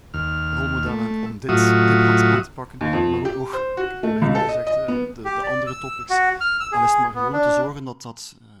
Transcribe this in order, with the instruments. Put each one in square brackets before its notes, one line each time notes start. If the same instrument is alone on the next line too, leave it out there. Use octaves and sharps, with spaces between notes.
[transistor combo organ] D#2 F6
A3
A2 F#3 F4 F#4 E5 D#6
[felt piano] D#2
F2
G4
C5
F#4
A3
C#2
A4
D#5
D#5
B3
[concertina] G4
D5
E6
F#4
F6
E6
G#4
B3
D4